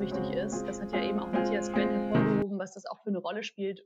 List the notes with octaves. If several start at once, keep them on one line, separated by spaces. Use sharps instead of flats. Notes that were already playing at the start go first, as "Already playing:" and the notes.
Already playing: C#3 G#3 C4 F#4
C#3 G#3 C4 F#4
G#3 C4 F4 G#4
G#3 C4 F4 G#4
G#3 C4 F4 G#4
G#3 C4 F4 G#4
C3 D#3 G#3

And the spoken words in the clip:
wichtig ist. Das hat ja eben auch Matthias Quent hervorgehoben, was das auch für eine Rolle spielt